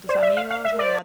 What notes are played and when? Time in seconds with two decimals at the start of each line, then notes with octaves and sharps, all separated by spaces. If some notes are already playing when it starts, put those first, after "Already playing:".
0.08 C5 D5
0.22 E5
0.37 F5
0.51 F5
0.65 E5
0.72 A#4
0.79 C5 D5